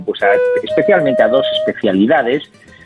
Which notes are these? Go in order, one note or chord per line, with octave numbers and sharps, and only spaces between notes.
B4
D#5